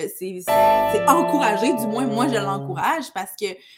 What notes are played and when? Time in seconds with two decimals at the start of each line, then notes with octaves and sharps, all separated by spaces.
0.48 G#1 D5 E5 A5
0.89 F3
1.78 C#3